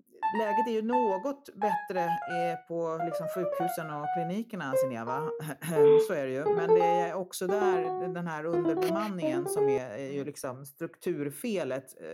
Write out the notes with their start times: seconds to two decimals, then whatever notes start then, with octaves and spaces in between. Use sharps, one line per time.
0.23 A5
0.35 A#5
0.46 A5
0.93 A5
1.62 G#5
1.69 A5
1.73 G#5
1.97 G#5
2.08 G#5
2.22 F5
2.30 F#5
3.00 F5
3.12 D5
3.23 D#5
3.34 E5
3.43 D5
3.52 C#5
3.60 F#5
3.69 F5
3.81 F5
3.91 F#5
4.04 F#5
4.73 C5
5.07 A#4
5.76 A4
6.46 G#4
6.57 G4
6.69 A4
6.80 G#4
7.49 G4
7.61 F#4
7.73 F#4
7.85 F#4
8.53 F4
8.65 E4
8.77 F#4
8.88 E4
9.22 D#4
9.33 F4
9.46 G4
9.57 G#4